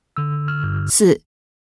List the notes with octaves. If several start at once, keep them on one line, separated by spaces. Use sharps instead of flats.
D3 E6
F6
G2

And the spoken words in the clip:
四，